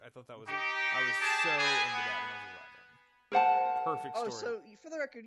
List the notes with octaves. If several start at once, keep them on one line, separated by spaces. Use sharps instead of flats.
D#4 G4
D4 G4 G#4 A5
C4 D4 G#4 B4 G#5
B3
A#4 C5 F#5 A5